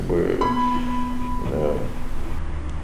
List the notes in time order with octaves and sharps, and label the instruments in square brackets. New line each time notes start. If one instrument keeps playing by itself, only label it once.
[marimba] A#3 B3 G#6 [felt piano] B5